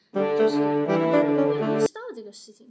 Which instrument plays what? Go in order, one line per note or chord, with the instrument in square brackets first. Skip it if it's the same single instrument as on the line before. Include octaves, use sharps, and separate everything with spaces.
[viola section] D3 D4 [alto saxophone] G3
[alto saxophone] A3
[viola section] D3 D4
[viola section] E3 E4 [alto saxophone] G3
[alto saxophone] D4
[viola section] D3 D4
[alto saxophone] C#4
A3